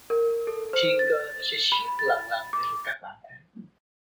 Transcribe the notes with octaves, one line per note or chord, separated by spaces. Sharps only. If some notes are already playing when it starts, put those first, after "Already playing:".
A#4
A4
C5
A6
B5
A6
D6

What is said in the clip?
thiên cơ nó sẽ siết lần lần để rồi các bạn thấy.